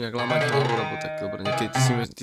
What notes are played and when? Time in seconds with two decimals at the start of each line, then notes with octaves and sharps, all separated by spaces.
0.18 A#2
0.30 D#3
0.41 D3
0.52 C#3
0.60 C3
0.65 B2
0.69 A#2
0.77 D#3
1.45 D#3
1.52 E3
1.75 C3
1.86 B2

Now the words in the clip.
nejak lámať hlavu, lebo tak dobre, niekedy ty si, ty